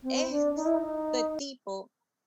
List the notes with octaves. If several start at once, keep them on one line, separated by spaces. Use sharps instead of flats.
C4
D4
D#4
E4
D#4